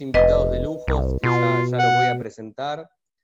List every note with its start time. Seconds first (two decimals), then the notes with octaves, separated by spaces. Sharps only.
0.14 F1 B4 D#5
0.87 C2
1.24 B2 F4
1.79 F#5